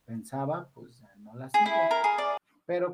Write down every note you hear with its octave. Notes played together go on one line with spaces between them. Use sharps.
G#4
E4
A#4
G#4
D5